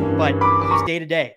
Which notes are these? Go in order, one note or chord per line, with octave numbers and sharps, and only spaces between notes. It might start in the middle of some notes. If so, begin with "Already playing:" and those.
Already playing: G2 E3 A#3 C#4
B5 D6
D6
A#5 C#6